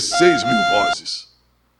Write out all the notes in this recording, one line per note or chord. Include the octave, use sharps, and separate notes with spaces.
F5
F5